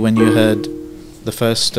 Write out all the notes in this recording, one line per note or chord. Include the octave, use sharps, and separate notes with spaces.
D#4 F4 A#4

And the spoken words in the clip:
when you heard the first